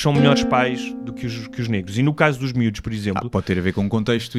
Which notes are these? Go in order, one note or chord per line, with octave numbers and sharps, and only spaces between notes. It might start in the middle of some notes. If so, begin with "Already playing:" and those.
A#3 C4